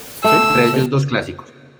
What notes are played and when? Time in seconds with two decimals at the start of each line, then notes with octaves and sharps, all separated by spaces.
0.24 A3 E6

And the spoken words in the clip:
Sí, entre sí. ellos dos clásicos.